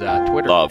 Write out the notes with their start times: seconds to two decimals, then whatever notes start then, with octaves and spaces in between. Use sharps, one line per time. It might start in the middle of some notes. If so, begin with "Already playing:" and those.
Already playing: F4
0.08 G5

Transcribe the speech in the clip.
uh, Twitter Love.